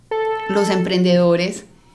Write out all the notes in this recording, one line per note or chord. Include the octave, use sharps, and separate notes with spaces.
A4